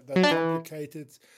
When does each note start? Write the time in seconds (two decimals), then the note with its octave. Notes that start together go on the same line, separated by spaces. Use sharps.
0.16 F#3
0.23 D4
0.31 E3